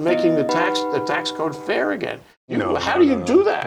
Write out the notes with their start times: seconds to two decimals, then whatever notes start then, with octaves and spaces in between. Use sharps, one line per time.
0.08 B3 E4 D#5
0.49 D#4 G4 B4 F#5 B5